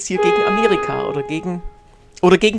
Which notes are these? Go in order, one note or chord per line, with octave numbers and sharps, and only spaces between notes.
G#4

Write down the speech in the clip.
es hier gegen Amerika oder gegen oder gegen